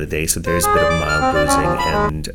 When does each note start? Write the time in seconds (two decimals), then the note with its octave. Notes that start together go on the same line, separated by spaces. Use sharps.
0.46 C5
0.63 G#4
0.75 D5
0.90 D6
1.09 F6
1.21 C4
1.35 D5
1.48 C#4
1.63 F3
1.79 B5
1.92 G#3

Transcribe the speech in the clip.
the day, so there's a bit of mild bruising and